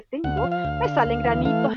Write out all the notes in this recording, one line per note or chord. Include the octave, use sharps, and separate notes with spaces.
D2 F#5
F5
F3
F5
D2
D3
D2
E3
A3 F5